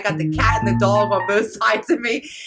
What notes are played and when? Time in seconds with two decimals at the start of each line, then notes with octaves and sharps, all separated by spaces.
0.09 D#3
0.35 G1
0.49 A5
0.62 A#2
0.95 A5
1.20 A#5